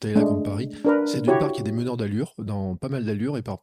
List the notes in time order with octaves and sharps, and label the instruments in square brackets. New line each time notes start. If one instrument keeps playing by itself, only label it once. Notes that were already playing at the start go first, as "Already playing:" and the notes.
[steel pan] G#3 A3 D4
D4 A#4 B4
E4 F#4 G4 C#5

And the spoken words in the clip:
taille-là comme Paris, c'est d'une part qu'il y a des meneurs d'allure, dans pas mal d'allure et par